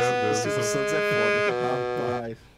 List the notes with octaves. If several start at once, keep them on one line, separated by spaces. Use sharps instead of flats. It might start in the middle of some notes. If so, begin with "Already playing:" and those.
Already playing: B3
G#3
B2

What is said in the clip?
Meu o Deus do Silvio. Santos é foda. Rapaz.